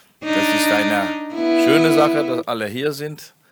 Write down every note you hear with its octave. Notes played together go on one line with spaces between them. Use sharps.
D4 D#4
B3 E4